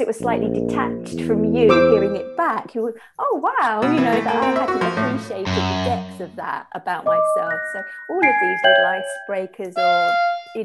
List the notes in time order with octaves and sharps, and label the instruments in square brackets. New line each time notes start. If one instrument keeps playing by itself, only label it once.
[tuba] A#1
E2
[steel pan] C5 D6 E6
[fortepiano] B2
E3
A3
A#3
C4
E5
F#4
F3
A2
[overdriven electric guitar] F#2
[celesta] D#5 D6
F#6 A#6
G#5 G#6 C7 D7
C#5 E5 G5 G6 G#6 F#7
[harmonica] F5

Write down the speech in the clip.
it was slightly detached from you hearing it back you were oh wow you know that i hadn't appreciated the depth of that about myself so all of these little icebreakers or you